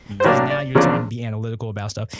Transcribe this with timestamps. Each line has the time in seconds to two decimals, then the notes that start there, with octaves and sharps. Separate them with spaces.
0.20 C5
0.24 A2 F#3 A#3 D4 C#5
0.50 D5
0.75 E2 C#3 F3 A#3 D4 C#5